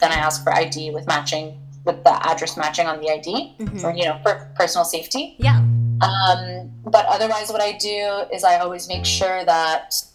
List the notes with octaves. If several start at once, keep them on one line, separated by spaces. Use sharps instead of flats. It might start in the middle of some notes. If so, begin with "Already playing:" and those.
C#3
C#3
A#2
F2